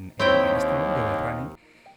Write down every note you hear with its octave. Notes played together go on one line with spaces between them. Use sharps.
D#2 C4 E4 C#5 G5